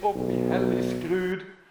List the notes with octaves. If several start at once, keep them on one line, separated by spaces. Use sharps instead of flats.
B1